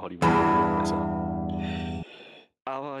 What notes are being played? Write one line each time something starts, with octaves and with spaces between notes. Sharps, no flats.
E2 G2 E3